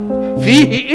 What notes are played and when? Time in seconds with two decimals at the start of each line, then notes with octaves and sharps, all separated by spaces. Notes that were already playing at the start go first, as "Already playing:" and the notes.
Already playing: G#3
0.10 C4
0.36 C3